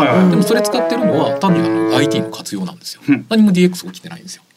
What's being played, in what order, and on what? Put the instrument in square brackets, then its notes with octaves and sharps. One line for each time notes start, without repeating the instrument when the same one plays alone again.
[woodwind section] G#3
G#3
A3
G#3
F#3
E3
D#3
C#3
C#3
A2